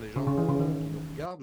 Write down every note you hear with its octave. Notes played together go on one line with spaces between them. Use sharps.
C#3
C#3
E3
C#3
D#3